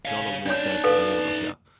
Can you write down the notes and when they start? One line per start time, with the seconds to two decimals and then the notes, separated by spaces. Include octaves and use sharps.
0.05 C#5 F5
0.46 D4 D#4 C#5 D5
0.84 A4 B4 F5